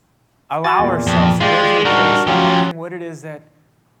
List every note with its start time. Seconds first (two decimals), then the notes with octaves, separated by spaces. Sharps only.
0.64 F#4 G#5 A6
0.80 E2 A#2
1.07 F2
1.40 G#3 F4 G4 D5
1.85 G3 D4 D#4 F#4 A#4
2.27 F3 F#3 C#4 F4 G4